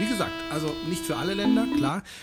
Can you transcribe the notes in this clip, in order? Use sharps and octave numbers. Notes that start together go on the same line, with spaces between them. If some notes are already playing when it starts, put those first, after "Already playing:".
Already playing: E4
C4
D4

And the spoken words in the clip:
Wie gesagt, also nicht für alle Länder, klar,